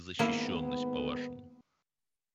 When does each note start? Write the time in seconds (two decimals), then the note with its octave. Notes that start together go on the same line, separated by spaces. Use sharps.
0.19 G#2 D#3 A#3 B3 E4